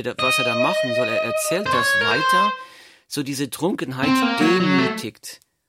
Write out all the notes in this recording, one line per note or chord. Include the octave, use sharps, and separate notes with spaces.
D#5
C5
C#5
A#4
C5
C4
A#3
F#3
F#3
A3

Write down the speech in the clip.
was er da machen soll. Er erzählt das weiter. So diese Trunkenheit demütigt